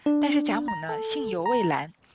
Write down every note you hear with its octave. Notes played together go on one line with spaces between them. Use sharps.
D4
A#5
A4
A#5